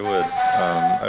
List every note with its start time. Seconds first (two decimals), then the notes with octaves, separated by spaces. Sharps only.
0.05 G5
0.21 G5
0.36 F#5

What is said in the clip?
would. Um, I